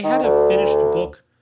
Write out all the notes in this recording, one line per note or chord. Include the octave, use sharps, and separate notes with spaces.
D#3
D2